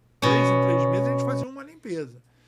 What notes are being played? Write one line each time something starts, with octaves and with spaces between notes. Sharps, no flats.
B2 C#4